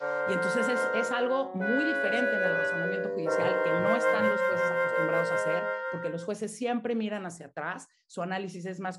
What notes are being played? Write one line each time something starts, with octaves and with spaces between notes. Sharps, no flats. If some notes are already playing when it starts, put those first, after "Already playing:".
Already playing: D3 A#4 C5
D3
B2
F#3
C#3 B4 C#5
E2
G2
G2
D#3 A#4 C5
D#3
F#3
B2
A#2
G#3